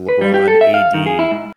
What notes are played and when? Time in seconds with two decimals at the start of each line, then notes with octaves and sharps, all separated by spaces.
0.09 B4
0.21 G3
0.34 G4
0.48 A4
0.61 E5
0.74 F5
0.94 D#3
1.06 G#4
1.19 E4
1.31 G#2